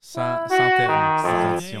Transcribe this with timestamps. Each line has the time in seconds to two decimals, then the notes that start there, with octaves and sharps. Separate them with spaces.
0.16 E4
0.50 F#4
0.88 D#3
1.24 F2